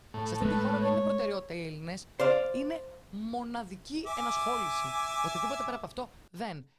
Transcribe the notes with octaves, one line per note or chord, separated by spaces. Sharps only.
A2
G#3 A3 B4
C#5
C5 D5 F5
E5 G#5 D6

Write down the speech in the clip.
Σε αυτή τη χώρα δεν είναι προτεραιότητα οι Έλληνες. Είναι μοναδική ενασχόληση. Οτιδήποτε πέρα από αυτό δεν.